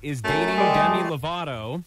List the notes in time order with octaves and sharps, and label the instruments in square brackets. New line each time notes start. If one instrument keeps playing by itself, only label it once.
[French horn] F#2 [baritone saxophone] A3
[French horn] G3 [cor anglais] G#3 [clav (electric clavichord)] G#4 D5